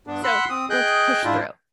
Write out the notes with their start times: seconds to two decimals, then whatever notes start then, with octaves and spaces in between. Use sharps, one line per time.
0.07 G2 B3 D4
0.24 F#5 B5 C6 E6 F#6
0.50 C4 D#6
0.70 G#4 D#5 G5 F#6 G6
1.24 G#2 D4 E4 F4